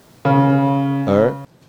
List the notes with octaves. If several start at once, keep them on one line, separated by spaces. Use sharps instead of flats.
C#3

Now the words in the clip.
而